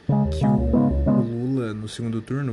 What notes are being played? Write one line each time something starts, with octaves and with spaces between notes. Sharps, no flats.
C#3 G#3
D#2
C#3 G#3
C#2
C#3 G#3 B3
C#2
C#3 G#3 B3